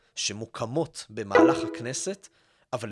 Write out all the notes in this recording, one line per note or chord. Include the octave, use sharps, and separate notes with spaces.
E4 F4 G#4 B4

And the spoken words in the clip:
שמוקמות במהלך הכנסת, אבל